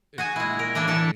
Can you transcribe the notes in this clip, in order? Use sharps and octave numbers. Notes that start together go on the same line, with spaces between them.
F#4 G#4 G#5
G#3 E4
A#4
E3 A#3 D4 E5
E3 A4 A5